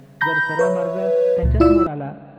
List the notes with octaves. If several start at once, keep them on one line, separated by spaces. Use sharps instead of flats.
A#5 B5 G6 A#6
B4 C#5 E5
C#2 A#2
E4 F4 D5 E6